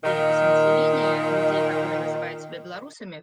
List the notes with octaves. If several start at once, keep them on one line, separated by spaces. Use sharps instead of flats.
A#2 D#3